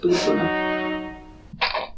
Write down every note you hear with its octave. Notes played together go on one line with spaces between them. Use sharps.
F#3 D#4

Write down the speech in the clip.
peale.